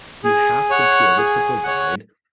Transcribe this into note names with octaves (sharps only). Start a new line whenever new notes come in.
G#4
C#5 F#5
G#4
C#5 F#5